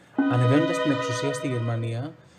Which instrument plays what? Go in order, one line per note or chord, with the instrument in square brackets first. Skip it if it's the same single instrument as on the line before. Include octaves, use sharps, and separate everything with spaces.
[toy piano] C#4 [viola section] B4 D#5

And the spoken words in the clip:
ανεβαίνοντας στην εξουσία στη Γερμανία